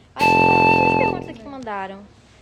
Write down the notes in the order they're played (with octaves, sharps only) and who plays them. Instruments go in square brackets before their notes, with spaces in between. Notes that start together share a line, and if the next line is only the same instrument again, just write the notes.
[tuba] F1 [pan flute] A5